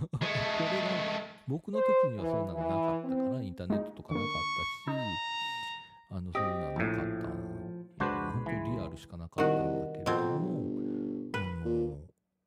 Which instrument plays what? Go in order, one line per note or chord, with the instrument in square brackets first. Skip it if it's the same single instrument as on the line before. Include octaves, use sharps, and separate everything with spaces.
[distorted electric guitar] G#3 A3
[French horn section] C5
E3
E3
C4
[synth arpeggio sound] G#3 D#4
[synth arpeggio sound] D3 A#3 [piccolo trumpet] C#6
[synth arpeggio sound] D#4 [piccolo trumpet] A#5
[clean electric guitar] C4 G4 [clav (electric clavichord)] D#5
[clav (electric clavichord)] A#1 A2 [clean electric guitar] F3
[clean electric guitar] C#2 G#3 B4 [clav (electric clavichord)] D4 F#4 C5
[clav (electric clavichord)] E3
[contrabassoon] C2 [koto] D#3 F#4
[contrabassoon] F2 [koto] B2 C4
[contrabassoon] G1
[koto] B4
[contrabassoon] A#2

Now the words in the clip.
これが僕の時にはそんなのがなかったからインターネットとかなかったしあのそういうのはなかった本当リアルしかなかったんだけれどもあの